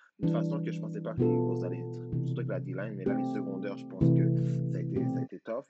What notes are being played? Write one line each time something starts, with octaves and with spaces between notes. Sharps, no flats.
E3 G3 D4
B2 B3 F4 A4
C3 E3 A3 D4
A3 C4 G4
C3 E3 A3
B2 A3 C4 G4